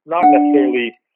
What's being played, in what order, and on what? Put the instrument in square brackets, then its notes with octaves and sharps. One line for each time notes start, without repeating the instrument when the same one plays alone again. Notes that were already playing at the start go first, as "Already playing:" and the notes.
[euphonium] D4 [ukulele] F#5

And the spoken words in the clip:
Not necessarily